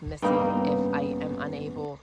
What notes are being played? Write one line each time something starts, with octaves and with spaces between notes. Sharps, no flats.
G2 G3 A#3 B3 D#4
B3
B3
C#4